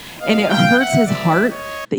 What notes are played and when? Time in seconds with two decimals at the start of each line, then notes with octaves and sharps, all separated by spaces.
0.21 C2 A#2 F#3 B3 D#5 F5
0.49 F5 G5
0.79 E5 F#5
1.07 A#2 G3 C4 D5 E5
1.50 C#5 D#5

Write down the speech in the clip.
And it hurts his heart that